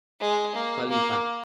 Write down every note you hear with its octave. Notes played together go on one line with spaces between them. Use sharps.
G#3
A#3
A#3